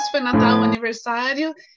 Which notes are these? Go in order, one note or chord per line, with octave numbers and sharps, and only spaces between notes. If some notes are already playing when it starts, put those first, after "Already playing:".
Already playing: G#5
A2 F3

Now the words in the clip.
se foi Natal ou aniversário,